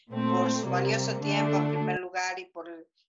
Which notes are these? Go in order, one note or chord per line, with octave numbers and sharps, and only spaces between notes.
A#2 A3 C4
C3 G3 A#3
D3 A3 D4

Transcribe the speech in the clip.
por su valioso tiempo en primer lugar y por,